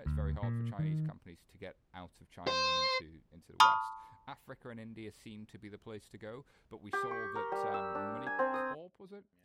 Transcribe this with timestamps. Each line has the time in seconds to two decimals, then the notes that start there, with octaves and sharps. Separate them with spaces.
0.06 D2
0.42 A#2
0.79 D#3
2.47 C5
3.60 A5 B5 C#6 D#6 F6
6.93 G4
7.11 C#6
7.36 A#4
7.52 G3
7.74 E6
7.95 D4
8.26 G#5
8.39 C4
8.54 D#6